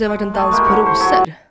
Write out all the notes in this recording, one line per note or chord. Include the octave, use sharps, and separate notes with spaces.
G#3
A3 G#4
G#3 A#3 E4 G4
A2 D3 C#6
C5
F#3 C#5 E5